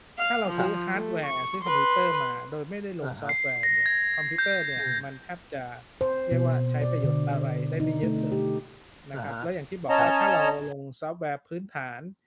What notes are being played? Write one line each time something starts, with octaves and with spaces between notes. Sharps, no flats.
F5
F3
A3
C#6
B4 C6
C7
A#6
G#6
G6
C5
B2
D5
D3
D#4
A3
G4
C#4 C#5 D#5 A5 A#5